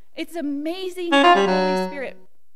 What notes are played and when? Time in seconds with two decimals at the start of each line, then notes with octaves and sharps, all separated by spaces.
1.12 C#4
1.23 F4
1.35 G3
1.47 F#3